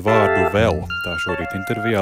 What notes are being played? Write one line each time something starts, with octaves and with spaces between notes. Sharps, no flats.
G4 A4 E5 F5 A5
F2
F6
C#5 A5
F5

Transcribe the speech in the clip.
vārdu vēl. Tā šorīt intervijā